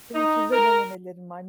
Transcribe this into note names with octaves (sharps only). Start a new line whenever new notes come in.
D#4
A#4